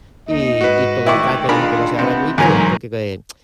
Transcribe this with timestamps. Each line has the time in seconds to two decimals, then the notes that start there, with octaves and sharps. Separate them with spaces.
0.28 D#2 D#4 D#5
0.61 G#2 F#4 B4
1.06 D#3 A3 E4 D5 G5 C#6
1.49 D4 F4 G#4 A#4 B5
1.99 C3 B3
2.38 E2 G#2 F#3 C4 A#4 G#5 A#5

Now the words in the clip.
y, y todo el catering, todo sea gratuito, lo único que,